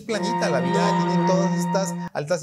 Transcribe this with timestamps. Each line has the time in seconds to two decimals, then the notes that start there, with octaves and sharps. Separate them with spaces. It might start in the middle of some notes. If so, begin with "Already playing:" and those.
0.10 F3 A#5